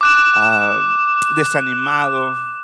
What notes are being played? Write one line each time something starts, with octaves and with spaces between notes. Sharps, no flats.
D6 F#6 E7